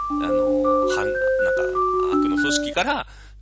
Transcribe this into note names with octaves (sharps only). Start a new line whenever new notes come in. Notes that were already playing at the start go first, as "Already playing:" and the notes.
Already playing: D6
D4
C5
D4
C5 D6
F#4
F#6
C5
G6
C5
C5 F#6
F#4
F#4 D6
F#4
D4 E6
D4
F#6
D5